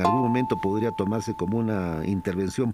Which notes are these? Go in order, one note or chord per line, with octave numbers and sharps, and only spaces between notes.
F4 A5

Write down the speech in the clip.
algún momento podría tomarse como una intervención